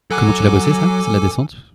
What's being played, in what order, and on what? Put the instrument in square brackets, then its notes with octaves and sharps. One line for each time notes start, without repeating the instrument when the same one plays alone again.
[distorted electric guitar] F#3 F#5 [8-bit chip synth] A4 G#5 D6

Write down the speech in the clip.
Comment tu l'as bossé ça? C'est la descente?